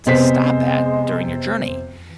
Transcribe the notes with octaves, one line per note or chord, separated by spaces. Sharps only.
C3 G#3 B3 C5 B6